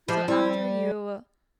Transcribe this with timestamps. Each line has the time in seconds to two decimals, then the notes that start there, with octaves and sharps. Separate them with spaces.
0.08 F3 E4 G4
0.28 G3 C4 E4